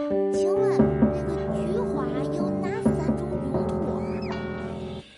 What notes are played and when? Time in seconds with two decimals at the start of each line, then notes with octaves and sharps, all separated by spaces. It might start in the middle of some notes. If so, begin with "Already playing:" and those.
Already playing: D4
0.10 G3
0.34 G3
0.56 C3
0.79 D2
1.02 D2
1.25 G3
1.48 A1
1.71 G3
1.94 D3
2.16 D3
2.40 G2
2.63 C3
2.86 D2
3.08 D2
3.31 E1
3.54 E1